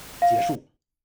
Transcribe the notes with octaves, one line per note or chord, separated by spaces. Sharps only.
F5